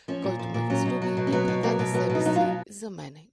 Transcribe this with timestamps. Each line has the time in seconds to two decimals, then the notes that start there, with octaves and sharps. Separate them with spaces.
0.08 F3 C#4
0.24 A#2
0.39 F3
0.54 A#2
0.70 F#3 C#4
0.86 B2
1.02 F#3
1.17 B2
1.27 C#4
1.32 F#3 B3
1.48 B2
1.63 F#3 A#3
1.79 B2
1.94 F#3 B3
2.10 B2
2.15 D#4
2.25 F#3 D#4
2.36 F4
2.41 B2